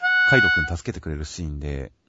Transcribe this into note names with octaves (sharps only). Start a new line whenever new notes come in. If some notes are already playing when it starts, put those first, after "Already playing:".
F#5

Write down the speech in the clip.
カイドウくん助けてくれるシーンで、